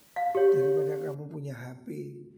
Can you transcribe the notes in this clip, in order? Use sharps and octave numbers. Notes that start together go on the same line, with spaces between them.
F5
G4 C#5